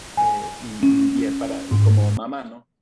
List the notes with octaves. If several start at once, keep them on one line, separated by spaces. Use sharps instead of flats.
G#5
C#4
G#2